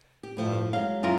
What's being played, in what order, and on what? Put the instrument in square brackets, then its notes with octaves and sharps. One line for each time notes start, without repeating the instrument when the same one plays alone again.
[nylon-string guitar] G4
A2 F3 A3
[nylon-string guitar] F#3 G#3 [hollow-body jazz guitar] F5
[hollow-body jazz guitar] F#2 F4 A#4 [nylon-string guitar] E4 G#4